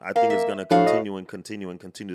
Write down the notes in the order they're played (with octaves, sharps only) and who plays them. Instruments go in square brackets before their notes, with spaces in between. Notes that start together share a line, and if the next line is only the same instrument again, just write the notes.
[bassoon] A#3 [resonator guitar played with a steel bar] F5
[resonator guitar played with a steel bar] E5
[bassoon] A2 [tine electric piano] F3 D4 [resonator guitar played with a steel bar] F#4 F5
[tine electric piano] D#5